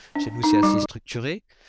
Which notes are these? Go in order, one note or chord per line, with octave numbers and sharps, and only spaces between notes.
D4
D#4
G3